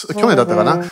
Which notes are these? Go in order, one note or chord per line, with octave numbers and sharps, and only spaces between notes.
G#3
G3
F3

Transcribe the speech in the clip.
去年だったかな？